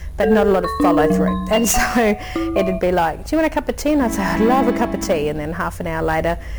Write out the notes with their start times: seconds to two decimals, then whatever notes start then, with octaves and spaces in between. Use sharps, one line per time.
0.23 A4
0.64 C#6
0.80 D4
0.98 A#4
1.10 F#3
1.28 C6
1.53 F7
1.74 F#5
2.36 E4
2.56 E5
3.97 G3 A3 C4 C#4 E4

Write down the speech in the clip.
but not a lot of follow through and so it'd be like do you want a cup of tea? And I'd say I'd love a cup of tea. And then half an hour later